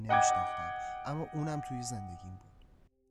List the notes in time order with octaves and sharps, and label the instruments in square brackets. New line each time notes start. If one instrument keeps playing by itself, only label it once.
[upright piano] D#5 F#5 G5 D6 G#6